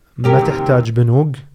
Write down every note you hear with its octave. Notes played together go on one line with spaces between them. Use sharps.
C#4 G4 A#4
D#2 C3